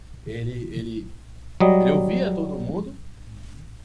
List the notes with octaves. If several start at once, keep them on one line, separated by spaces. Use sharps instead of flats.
F#3 G3 D#5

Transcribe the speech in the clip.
Ele, ele, ele ouvia todo mundo,